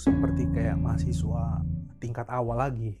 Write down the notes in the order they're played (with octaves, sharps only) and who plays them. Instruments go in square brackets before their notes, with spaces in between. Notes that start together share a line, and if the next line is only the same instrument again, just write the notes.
[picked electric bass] F#1 E2 C#4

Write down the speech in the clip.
seperti kayak mahasiswa tingkat awal lagi